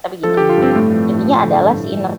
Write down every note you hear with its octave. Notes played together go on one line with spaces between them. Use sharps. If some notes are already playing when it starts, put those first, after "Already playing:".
F3 A4
D3 G4
F4
G2 C4
C4
A2 A3
F3
A2
F3
D3
G2
A2
F3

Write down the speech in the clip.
tapi gini, intinya adalah si inner